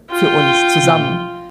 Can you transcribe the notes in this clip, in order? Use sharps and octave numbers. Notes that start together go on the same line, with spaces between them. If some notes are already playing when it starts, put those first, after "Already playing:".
F4 G5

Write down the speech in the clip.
für uns zusammen mhm.